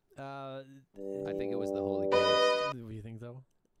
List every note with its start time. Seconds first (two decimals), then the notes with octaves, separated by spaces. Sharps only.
0.97 G2
2.12 B4 D#5